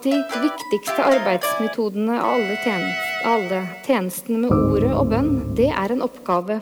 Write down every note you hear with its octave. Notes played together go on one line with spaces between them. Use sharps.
E5 G6
E4 G4 B4 D5
B5
E4 F4 G4
A#3 D#4 F4
E4 D5 G#5
E5 F#5
D1 G#1 D#3 C4 D6 E6